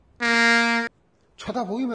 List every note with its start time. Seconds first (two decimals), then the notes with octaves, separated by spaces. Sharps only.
0.21 A#3